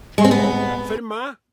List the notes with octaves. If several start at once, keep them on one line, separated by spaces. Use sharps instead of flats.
G#3
C4
B3